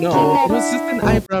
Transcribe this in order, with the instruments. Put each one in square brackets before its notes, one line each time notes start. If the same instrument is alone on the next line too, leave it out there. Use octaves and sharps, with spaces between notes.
[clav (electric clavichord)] D3 C#4 F#4 [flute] A#5
[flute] A#5
[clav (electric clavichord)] D4 F#5 [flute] E4
[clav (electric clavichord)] B1 B2 G#3